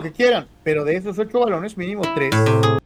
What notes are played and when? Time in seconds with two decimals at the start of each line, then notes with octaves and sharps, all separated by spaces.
2.03 E4
2.32 A2
2.46 C3
2.63 G#4